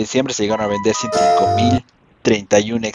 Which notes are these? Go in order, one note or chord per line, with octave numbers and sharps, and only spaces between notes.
B5
D#5
F4 A4
G2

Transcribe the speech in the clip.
diciembre se llegaron a vender 105.031